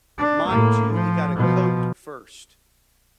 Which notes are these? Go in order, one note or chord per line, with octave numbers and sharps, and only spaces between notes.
D4
A2 A#3
F3
B2 F3